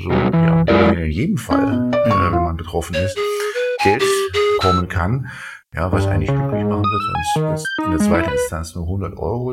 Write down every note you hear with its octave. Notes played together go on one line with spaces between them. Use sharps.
B2 F#3 G3
E3
F#3 G#3 E4 F#4 A#4 D5
C#4
B2
D5
C#6
F4
C#5
G#4
B4
G#5
G4
G#4
E6
G2
C#3
G#2
D#6
E6
G#5
D#3
G6
D#4
G#3
E4
B4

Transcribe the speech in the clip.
so, ja, mehr oder weniger in jedem Fall, äh, mhm. äh, wenn man betroffen ist, Geld kommen kann. Ja, was eigentlich glücklich machen wird, wenn es in der zweiten Instanz nur 100 Euro